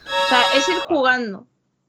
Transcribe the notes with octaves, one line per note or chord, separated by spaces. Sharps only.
C#5 A#5 E6 G#6 A#6